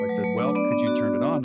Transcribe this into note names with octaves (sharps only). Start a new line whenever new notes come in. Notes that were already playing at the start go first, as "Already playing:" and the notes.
Already playing: A3 B4
F#3
A3
D4
B3 D5
B3
F#4